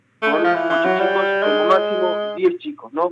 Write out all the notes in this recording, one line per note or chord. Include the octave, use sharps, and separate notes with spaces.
A3
G#3
F3
E3
E3
F#3
G3
G#3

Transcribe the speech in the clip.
con ocho chicos, como máximo diez chicos, ¿no?